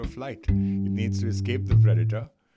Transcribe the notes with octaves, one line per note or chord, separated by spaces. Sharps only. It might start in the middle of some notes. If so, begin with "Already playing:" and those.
E4
G2
A2